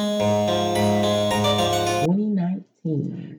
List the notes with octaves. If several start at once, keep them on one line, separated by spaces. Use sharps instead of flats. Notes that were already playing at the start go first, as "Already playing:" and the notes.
Already playing: G#3
G#2
F3
G#2 B5
G#3
G#2 A#5
D5
F3 F5
F#5
F4